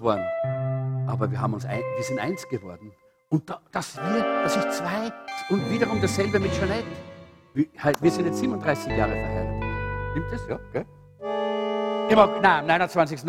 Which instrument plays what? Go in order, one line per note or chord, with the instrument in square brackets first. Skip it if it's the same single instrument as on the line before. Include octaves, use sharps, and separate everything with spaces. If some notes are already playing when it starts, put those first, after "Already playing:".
[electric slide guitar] E5
C3
C5
[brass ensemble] A#3 C#4 F5 [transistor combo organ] G4 E5 [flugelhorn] D5
[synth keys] G5 [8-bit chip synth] D6 C7
[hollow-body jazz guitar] C#2 C#3 A#3 [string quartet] A2 C4
[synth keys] G2
[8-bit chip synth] E2 F3 [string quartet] E4 C#5
[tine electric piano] G#2 F#4
E4
[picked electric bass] G1 [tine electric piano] A2 A5 B6
[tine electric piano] B4
[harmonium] A3 G#4 D5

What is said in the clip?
waren. Aber wir, haben uns ein, wir sind eins geworden. Und da, dass wir, dass ich zwei, und wiederum dasselbe mit Jeanette. Wir, halt, wir sind jetzt 37 Jahre verheiratet. Stimmt das? Ja, gell? Im nein, am 29.